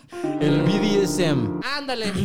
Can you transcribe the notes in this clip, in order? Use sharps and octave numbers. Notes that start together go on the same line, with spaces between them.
F4
D3 D#4 G4
F3
A#4
D2 C5
D2 G4 A#4
F3
D3
F3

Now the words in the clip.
El Eh, BDSM. Ándale.